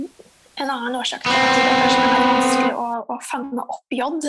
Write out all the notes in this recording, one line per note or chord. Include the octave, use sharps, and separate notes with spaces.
B3 C4